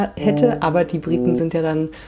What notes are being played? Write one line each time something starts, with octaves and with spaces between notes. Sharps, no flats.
D3
B2